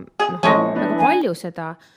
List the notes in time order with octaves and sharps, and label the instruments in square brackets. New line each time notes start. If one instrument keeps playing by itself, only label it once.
[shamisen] G#4
[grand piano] A#1 C#6 A#6 [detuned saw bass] E3 [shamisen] G#3 A3 C#4
[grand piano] B3 D4
[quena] G#5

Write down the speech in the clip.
noh, väga palju seda